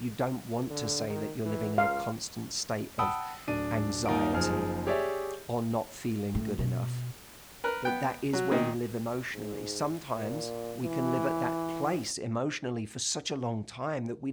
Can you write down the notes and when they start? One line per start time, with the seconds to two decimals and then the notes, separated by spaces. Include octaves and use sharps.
0.70 D3
1.09 D#3
1.45 E3
1.78 C#2 F5
2.99 F#5 G5 A5 B5 D#6 E6
3.48 D1 D4 D#7
4.06 D#2 D#4 F4 A#4 F#5 D7
4.33 F#1 F3 D#4 G#4 F6
4.87 G4 G#4 C#5 D5 E5
6.35 A2
6.59 B2
7.64 A#4 B4
7.85 B3 G5
8.33 F#3
8.51 A#2 D#3
9.34 G#2
10.14 A#2
10.83 E3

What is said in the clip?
You don't want to say that you're living in a constant state of anxiety or not feeling good enough. But that is where you live emotionally. Sometimes we can live at that place emotionally for such a long time that we